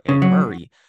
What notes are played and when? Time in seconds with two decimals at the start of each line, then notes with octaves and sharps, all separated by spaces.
0.09 C#3
0.22 F#3